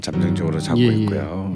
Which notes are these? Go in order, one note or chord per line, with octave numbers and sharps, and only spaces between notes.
G2 D#3 F#3 G3